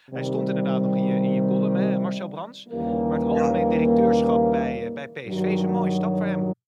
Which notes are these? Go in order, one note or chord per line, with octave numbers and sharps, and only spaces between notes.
C3 D#3 G3
D#2 C#3 E3 G3 A#3
G2 D#3 F#3